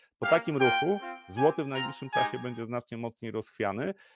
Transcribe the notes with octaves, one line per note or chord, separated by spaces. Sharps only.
A#3 C#4 G4 F5
A#3 F4 G5
C4 F4
C4 G4 G#5
C4 F4 A#5
G#3 D#4 G4 G#5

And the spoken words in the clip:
Po takim ruchu złoty w najbliższym czasie będzie znacznie mocniej rozchwiany